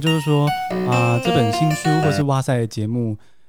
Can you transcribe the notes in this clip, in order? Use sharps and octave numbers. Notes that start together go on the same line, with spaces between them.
A#5
F#5
B1
C4
A#3
F4
D5
F#4
G2